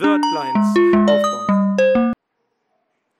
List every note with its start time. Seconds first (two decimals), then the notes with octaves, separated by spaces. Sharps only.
0.04 D4
0.23 A#5
0.55 G#3
0.76 F4
0.93 G#3
1.08 D5
1.24 D#6
1.49 G3
1.78 C5
1.95 A#3